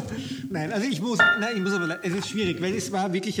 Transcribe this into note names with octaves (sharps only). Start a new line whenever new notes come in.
F6 A6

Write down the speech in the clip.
nein, also ich muss, nein, ich muss aber, es ist schwierig, weil es war wirklich